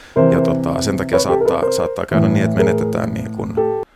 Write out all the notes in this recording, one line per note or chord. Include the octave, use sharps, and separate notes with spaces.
C3 E3 A#4 C5
B4 C#5
G4 A4
A#4
A4 B4
A#4 C5
A2 E3
G#4 A#4
G4 A4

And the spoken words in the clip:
Ja tota, sen takia saattaa, saattaa käydä niin, että menetetään niin kuin